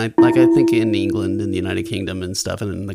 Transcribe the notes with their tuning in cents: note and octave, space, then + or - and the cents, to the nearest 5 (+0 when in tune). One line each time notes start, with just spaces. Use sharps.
E4 +20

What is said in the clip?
I like I think in England and the United Kingdom and stuff, and in the